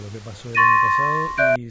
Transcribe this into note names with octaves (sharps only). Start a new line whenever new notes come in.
C6 C#6 A6 A#6 D#7
D5 E5 F#6 G6 D7